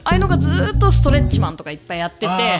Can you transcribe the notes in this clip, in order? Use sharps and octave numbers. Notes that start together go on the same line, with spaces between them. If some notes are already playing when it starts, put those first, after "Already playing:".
F1 F#3
F2 C#3
A#1
F#1 C#2 B2
F#2 C#3